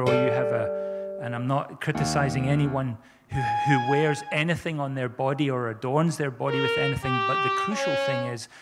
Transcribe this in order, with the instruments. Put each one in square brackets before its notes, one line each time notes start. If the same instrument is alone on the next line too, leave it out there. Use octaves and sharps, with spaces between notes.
[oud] G3 A4
[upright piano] D#2
[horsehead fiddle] G#5
[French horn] A#4
G4
C#4